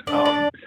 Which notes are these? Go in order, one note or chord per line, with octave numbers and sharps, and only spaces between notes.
D4 D5
D5